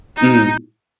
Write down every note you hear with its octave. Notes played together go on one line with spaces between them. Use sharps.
D#4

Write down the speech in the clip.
Mm.